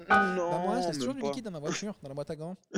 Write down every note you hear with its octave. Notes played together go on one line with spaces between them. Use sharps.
G5 D#6 F#6